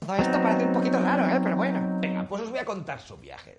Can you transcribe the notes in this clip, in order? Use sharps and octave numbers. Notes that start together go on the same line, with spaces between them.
F#3 B3 C4 D#4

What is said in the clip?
Todo esto parece un poquito raro, ¿eh? Pero bueno. Venga, pues os voy a contar su viaje.